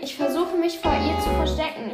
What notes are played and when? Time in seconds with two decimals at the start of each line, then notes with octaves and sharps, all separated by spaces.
0.20 E4 F4 G4 E5
0.85 E2 G2 F3 A3 B3 C#4 G#4
1.26 C#2 F#3 A#3 B3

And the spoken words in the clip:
Ich versuche mich vor ihr zu verstecken.